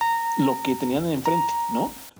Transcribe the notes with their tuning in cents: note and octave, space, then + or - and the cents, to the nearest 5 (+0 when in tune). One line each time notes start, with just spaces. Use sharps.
A#5 -15
A#5 +5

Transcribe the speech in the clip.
lo que tenían enfrente, ¿no?